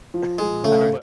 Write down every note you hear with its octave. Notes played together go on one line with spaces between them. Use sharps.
F3
F3 G#3
C#3 A3